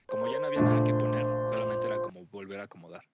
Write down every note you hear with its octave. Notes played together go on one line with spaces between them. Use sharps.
C5
A#4
C5
A#1 A#2 A3 D4